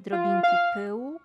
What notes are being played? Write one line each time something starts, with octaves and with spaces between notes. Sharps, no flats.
F4
F5